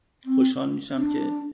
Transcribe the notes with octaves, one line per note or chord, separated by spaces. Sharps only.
C4
D4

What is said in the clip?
خوشحال میشم که